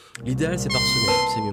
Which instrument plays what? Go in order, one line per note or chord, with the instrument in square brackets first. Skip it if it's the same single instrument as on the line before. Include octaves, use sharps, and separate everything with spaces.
[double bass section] C2 A#2
[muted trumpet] C6
[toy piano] A#4 B4 A5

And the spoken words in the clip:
L'idéal c'est par semaine, c'est mieux.